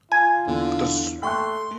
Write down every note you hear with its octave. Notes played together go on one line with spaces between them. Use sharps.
F4 G#5
E2 D3
A3 G5 C6 C#6 F#6